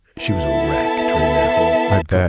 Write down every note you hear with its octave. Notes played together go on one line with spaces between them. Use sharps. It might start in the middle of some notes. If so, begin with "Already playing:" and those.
B3 E4 A4 E5 A5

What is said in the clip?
she was a wreck during that whole I bet.